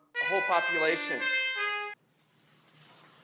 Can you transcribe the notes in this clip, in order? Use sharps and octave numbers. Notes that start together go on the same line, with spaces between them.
B4
C5
D4
C5
G#4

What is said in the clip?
a whole population.